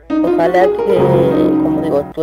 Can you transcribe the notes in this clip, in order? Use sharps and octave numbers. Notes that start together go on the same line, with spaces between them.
D#4
F4
F#4
G#4
A#4
A#4
C#2 C#3 F#3 G#4
F4
D#4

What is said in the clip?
ojalá que, como digo,